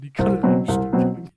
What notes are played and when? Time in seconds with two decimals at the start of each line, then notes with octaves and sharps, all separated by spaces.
0.19 C2
0.43 B2 F#3 C4
0.68 C2
0.93 B2 F#3 C4